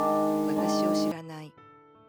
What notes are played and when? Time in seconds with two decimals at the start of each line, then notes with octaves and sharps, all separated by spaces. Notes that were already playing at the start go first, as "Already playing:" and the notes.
Already playing: D#3 G#3 D4
0.56 D#3 G#3 D4